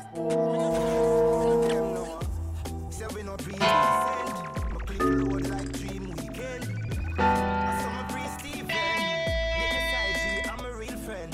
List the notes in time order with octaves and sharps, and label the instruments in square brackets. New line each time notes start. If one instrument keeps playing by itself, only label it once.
[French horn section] E3 A#3
[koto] G3 A3 F4 B4 C5 F#5
[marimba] B2 C#4 F#4 A4 D#6 A6
[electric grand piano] B2 G3 B4 A5 F6
[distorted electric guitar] E5 B5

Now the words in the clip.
Me no play. Them know. Say we no pre-decent. My clip load like dream weekend. I saw my pre-Steven. The SIG, I'm a real friend.